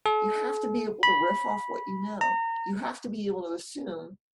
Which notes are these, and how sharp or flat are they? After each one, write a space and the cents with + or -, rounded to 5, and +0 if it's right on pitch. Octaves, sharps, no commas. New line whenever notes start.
A4 -45
B5 -15
A#5 -30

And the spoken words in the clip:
You have to be able to riff off what you know. You have to be able to assume,